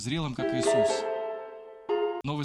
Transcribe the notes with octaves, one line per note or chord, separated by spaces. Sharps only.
E4 G4
G#4 D5 E5 A#5
A4 C5 A5
F4 G#4 A#5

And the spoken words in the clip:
зрелым, как Иисус. Новый